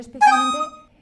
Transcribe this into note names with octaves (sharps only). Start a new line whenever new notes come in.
G#5
G5
D#6